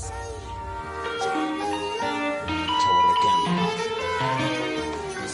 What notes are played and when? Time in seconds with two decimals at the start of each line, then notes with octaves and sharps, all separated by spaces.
1.06 A#4
1.35 D#4
1.73 A#5
2.02 D4
2.49 D#4
2.69 B5
3.17 B5
3.46 F3
3.58 A4
4.20 C3
4.39 D#4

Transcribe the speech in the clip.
Chaborroqueando.